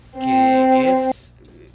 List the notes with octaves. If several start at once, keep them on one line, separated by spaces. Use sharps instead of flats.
C4